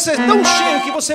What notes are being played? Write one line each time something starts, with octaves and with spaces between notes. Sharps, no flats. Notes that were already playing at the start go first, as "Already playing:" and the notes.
A#3 B3
F4 G5 C#6